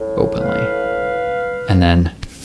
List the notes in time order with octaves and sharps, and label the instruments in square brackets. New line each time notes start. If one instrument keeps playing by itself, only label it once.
[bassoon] A2
[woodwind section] B4 F5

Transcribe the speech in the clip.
openly. And then